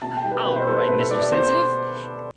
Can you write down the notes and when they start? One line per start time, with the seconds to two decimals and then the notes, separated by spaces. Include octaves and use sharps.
0.02 B2 A5
0.17 G5
0.24 G3
0.32 B4
0.45 B2 B4
0.56 C5
0.67 G3 A4
0.78 B4
0.89 B2 B4
1.00 A4
1.11 G3 D5
1.21 D5
1.32 B2 C5